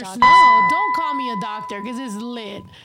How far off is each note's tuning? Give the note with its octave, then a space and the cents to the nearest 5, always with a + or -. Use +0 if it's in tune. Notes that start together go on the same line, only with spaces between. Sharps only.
B5 +20